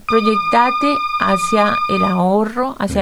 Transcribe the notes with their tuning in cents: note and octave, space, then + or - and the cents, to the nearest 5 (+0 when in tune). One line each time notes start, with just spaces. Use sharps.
D#6 -45